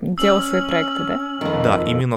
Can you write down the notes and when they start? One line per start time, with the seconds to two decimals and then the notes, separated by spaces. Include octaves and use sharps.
0.18 C#4 E6 F#7
1.41 F2 D#3 B3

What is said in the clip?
делал свои проекты, да? Да, именно